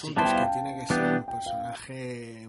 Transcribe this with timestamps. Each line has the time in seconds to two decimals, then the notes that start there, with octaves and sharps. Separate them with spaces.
0.16 G3 B3 E4 G4 C5 A5
0.25 G5
0.34 F5
0.43 G5
0.90 E3 G3 B3 D4 G4
1.28 G5
1.46 F5